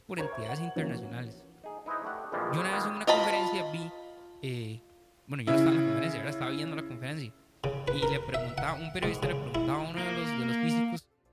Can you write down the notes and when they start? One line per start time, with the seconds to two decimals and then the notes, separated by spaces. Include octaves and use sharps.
0.18 A#4 C5 C#5 G#6
0.32 E5 C#6
0.45 F#5 F#7
0.76 E3 A#3 C#4
1.64 D#4 G#4
1.86 D#4 E4 B4 C5 D#5
2.03 A3 D4 G4 F#5
2.32 A#1 F2 E3 F3 G3 G#3
2.57 C#3 G3 C4
2.72 A#2 D#3 G3 G#3 A#3 B3
3.07 F4 D#5 A5 B5
5.47 C#3 E4
7.64 C#3
7.88 B4
8.03 A#4
8.34 E5
8.58 F#5
9.03 G#2
9.23 C#3
9.55 E4
9.98 A#3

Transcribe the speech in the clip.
por entidades internacionales. Yo una vez en una conferencia vi, eh, bueno, yo no estaba en la conferencia, ahora estaba viendo la conferencia, y le preguntaba, un periodista le preguntaba a uno de los, de los físicos